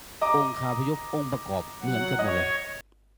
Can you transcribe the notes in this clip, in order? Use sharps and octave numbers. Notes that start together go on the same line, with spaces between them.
D#5 A#5 D6
F#3 F#5
C#5 D#5